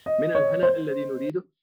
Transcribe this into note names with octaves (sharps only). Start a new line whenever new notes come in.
D#5
C#5
C5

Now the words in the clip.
من الهناء الذي نريده